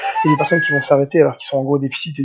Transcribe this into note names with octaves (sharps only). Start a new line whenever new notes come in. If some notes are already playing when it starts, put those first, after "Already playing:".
G5
A5
B5
G#5
G#6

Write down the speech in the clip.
il y a des personnes qui vont s'arrêter alors qu'ils sont en gros déficit et